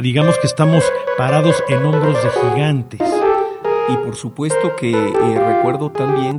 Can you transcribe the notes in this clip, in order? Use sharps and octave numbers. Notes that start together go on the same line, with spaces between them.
C5 D5
C#5
C5
B4 C#5
B4 C#5
C5 D5
C5
B4 C#5
B4 C#5
A4 B4
A#4 C5
C5 D5
B4 C#5
F#4 G#4
D#4 F4
G#4
G4 A4
G#4 A#4
A#4 C5
A4 B4
G4 A4
F4 G4
G#4
G4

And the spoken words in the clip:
digamos que estamos parados en hombros de gigantes. Y por supuesto que eh, recuerdo también